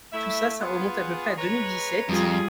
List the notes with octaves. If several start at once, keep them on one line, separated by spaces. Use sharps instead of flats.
A3 E4 E5
B3 F4 G#4
G#3 B4 C#5 A#5
F2 G3 F4 G#4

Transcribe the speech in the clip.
tout ça, ça remonte à peu près à 2017.